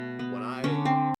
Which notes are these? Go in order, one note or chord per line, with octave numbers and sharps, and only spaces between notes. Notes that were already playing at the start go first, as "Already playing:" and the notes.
Already playing: B2 A3
B3
D3 C#4
C4